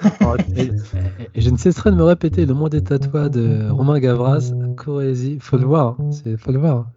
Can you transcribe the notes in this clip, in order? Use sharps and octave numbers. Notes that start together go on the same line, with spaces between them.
E2
F#2
G#2
F#2
E2
E2
F#2
F#2
C#3
D3
D3
C#3
B2
C#3
B2
C#3
D3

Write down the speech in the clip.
Oh, et, je ne cesserai de me répéter le monde des tatouages de Romain Gavras, Corésie. Faut le voir. C'est faut le voir.